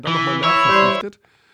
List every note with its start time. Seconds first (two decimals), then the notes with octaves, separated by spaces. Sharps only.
0.07 E3
0.44 E4 C#5
0.68 G3 C5